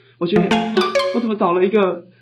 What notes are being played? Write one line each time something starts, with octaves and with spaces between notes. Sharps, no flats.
F3
A3 F5 G#5
F#4 D6
C#5 C6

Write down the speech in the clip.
我觉得哇，我怎么找了一个